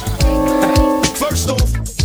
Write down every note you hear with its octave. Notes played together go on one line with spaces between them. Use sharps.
C4 D#4 C#5 D5 A5